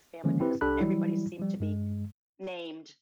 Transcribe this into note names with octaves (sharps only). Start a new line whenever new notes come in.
D3 D#3 F3 G#3 A#3 C#4
C4 E4 G4 B4
C2 D4 G4 A4 B5 F#6
E3 F#3 G3 E4
F3 G3
G2 G#3